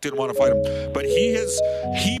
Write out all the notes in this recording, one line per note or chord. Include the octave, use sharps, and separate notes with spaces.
G#4
D#2 C#3 G#3 B3 D#4 C#5
G#4
B4
D#5
F#2 C#3 F#3 B3 F#5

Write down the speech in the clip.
didn't want to fight him. But he has, he